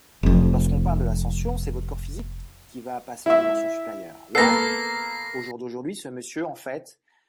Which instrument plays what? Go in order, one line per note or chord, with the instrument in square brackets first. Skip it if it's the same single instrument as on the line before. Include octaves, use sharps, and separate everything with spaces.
[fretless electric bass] F1 F2
[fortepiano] E4 E5
[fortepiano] A#3 B3 A4 [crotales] A#6 C7